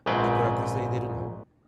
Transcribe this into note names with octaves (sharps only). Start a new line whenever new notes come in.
A#1 G#2 C#3 C4 B4 G5